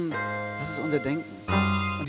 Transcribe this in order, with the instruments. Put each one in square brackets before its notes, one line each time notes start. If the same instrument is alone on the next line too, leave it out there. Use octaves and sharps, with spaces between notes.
[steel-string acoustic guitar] G#2 C5 [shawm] F5
[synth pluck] F#2 G3 [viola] F5 C6 [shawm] D#6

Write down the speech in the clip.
ein, das ist unser Denken. Und